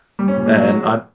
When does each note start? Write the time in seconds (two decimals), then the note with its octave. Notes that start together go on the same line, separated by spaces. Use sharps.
0.19 G3
0.28 C#4
0.37 A#2
0.46 G#3
0.55 F#3